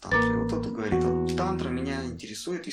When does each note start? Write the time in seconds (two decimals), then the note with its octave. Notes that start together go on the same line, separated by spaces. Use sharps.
0.12 A1 A#3 A#4 B4 D6 A6
0.92 E2 F#4